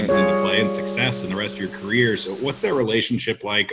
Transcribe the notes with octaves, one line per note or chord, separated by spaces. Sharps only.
G3 F4 G#4 C#5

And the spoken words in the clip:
comes into play and success in the rest of your career. So, what's that relationship like?